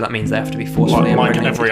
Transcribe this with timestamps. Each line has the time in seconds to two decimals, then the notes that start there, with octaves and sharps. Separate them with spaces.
0.22 D#3 C4
0.76 D#3 E3 A3 B3 C#4
0.94 F3 B3 C#5
1.09 A3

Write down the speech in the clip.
that means they have to be like, forcefully like impregnated. every